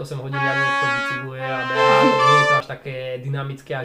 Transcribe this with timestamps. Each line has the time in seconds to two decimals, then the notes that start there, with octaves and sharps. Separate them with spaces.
0.34 C#4
1.40 C4
1.75 A4 C5
2.18 D5